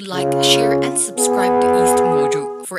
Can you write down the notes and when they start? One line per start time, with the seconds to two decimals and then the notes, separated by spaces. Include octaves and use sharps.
0.14 C#3 F4
1.18 B3 G#4